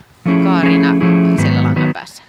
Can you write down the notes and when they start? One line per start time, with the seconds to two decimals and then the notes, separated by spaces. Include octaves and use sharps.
0.25 F3 A3 C#4 E4 G#4
0.63 F3 A3 C#4 E4 G#4
1.01 F3 A3 C#4 E4 G#4
1.38 G#2 D#3 F#3 B3
1.76 D#3 F#3 B3